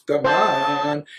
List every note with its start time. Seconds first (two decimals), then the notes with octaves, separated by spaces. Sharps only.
0.24 C5 A5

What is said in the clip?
taman.